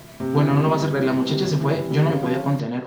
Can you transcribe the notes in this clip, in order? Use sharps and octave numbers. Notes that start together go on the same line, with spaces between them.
C3
E3
C3
G3
C3
E3
C3
G3
C3
E3
C3
G3
C#3
F3
C#4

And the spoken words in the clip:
Bueno, no lo vas a creer. La muchacha se fue, yo no me podía contener.